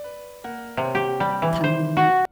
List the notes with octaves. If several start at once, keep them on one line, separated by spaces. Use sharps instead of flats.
C3
G4
G3
E3
C5
F#4